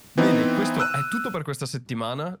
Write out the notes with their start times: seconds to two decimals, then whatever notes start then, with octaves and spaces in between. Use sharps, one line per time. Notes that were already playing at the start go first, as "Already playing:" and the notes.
0.18 E3 B3 C4 D#4
0.80 E6 F#6 D#7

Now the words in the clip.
Bene, questo è tutto per questa settimana.